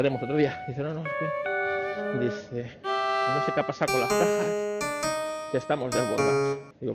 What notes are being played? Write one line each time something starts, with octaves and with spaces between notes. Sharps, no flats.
F#5
C#5 D5
G4 F#5
G#3
G4 E5
G4
G#3
D4
D#4
D#4
C#3